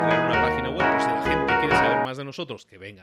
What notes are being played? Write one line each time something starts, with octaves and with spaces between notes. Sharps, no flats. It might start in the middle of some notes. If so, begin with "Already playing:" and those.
Already playing: E3 G#3 B3 D#4
G#4 B4
D#2 F#4 A#4
C#3 G#3 C#4 E4 F#4 A#4
C#2 G#4 B4
F#4 A#4
C#3 G#3 D#4 F#4 A#4